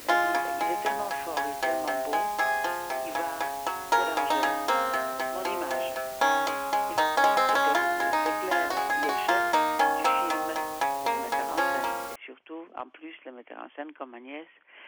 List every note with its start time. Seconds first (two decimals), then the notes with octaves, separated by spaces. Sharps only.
0.09 G#3 F4
0.35 C#3
0.61 G#3
0.86 C#3
1.11 C#3
1.37 C#3
1.63 C3
1.88 C3
2.13 G#3
2.38 C3 G#4
2.64 F3
2.90 C3
3.15 C#3
3.41 C#3
3.67 F#3
3.92 C#3 A#4
4.17 C#3
4.30 D#4
4.43 C#3
4.68 A#3 C4
4.94 C3
5.19 C3
5.45 F3
5.71 C3
5.96 C3
6.21 D#3 C#4
6.47 G#3
6.73 G#3
6.98 D#3 D#4
7.17 C#4
7.24 G#3
7.37 C4
7.49 G#3
7.55 C#4
7.75 C#3 F4
8.00 G#3
8.13 D#4
8.26 G#3
8.51 C#3 F4
8.70 F#4
8.77 G#3
8.90 G#4
9.03 G#3
9.09 F#4
9.28 A#3 F4
9.53 A#3 D#4
9.79 D#3 C#4
10.04 A#3 C4
10.30 D#3
10.56 D#3
10.81 C#3
11.06 A#3
11.32 C#3
11.57 F3 C#4
11.84 A#3